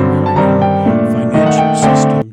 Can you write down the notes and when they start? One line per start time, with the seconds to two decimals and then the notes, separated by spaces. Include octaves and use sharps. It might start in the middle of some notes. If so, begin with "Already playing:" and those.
Already playing: G2 D3 F#3 C4
0.26 A5
0.36 G2 D#3 G3 C4 A#5
0.62 G5
0.85 A#2 A3 D4
1.34 D#3 A3 D#4 D#5
1.46 F#5
1.58 G5
1.82 D3 A3 C4 G5